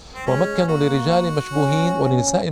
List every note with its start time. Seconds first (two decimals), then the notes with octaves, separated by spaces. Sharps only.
0.15 C4
0.26 G#3 C#4
0.68 A#3 F#4
1.10 F#4
1.52 C#4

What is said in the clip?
ومكنوا لرجال مشبوهين ولنساء